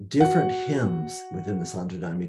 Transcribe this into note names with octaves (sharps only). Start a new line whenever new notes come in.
F#4 F#5